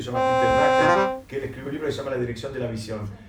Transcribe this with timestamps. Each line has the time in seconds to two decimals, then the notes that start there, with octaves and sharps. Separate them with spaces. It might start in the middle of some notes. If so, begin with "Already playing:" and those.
0.14 C4
0.80 D#3
0.87 F3
0.95 G3